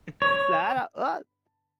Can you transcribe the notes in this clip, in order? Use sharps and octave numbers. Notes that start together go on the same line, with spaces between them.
C#5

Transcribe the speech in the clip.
Sana, oh,